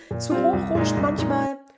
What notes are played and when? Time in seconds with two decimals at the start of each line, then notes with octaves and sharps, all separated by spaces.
0.11 A#2
0.31 G3 C4 F4
0.53 C2
0.75 A#2 G#3 D#4
0.97 C2
1.18 A#2 G#3 D#4